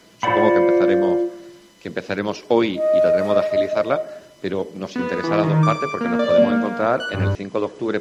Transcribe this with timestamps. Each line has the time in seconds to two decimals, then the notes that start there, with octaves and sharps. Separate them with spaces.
0.23 F4 C5 D5 F#5 B5
2.75 D#5
4.96 B3
5.24 E3
5.43 D#3
5.63 D6
6.01 A#3
6.19 D5
6.38 A#3
7.00 F#6
7.14 G2